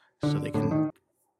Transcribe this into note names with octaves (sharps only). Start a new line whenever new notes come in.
D3
A2 D3
D#3